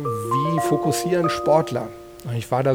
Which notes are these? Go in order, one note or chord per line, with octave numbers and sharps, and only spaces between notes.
A#4 D6
F4
C6
D5
F5
F4
A#4 F5
F4
D5 D#6
F4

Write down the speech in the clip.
wie fokussieren Sportler. Ich war da